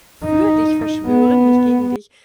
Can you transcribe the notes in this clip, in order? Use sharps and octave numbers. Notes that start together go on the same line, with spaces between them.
D#4
B3